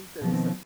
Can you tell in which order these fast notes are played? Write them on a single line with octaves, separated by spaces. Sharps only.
B2 F3 B3 D#3 C4